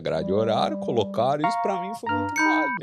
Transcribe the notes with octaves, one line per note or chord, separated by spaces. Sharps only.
G3
F5 A#5 C#6
G2 A#5 F6
D#4 B5 G6 C#7